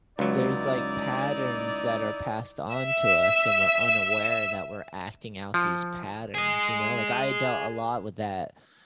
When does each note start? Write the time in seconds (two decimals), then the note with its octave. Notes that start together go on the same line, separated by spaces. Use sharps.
0.19 C#2 F#3 D#4 E4 D5
2.72 E5 E6
5.54 F3
6.34 G#4 D#5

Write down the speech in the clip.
there's like patterns that are passed on to us and we're unaware that we're acting out these patterns you know like i dealt a lot with that